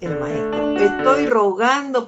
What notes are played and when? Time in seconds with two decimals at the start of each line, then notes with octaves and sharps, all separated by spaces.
0.06 D3
0.30 A3
0.53 D4
0.76 F#4
0.99 D3